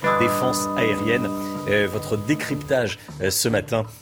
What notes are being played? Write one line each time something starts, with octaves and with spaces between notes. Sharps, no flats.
G2 D3 E3 D4 B4 D#5 B5 D#6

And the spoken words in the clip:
défense aérienne. votre décryptage ce matin,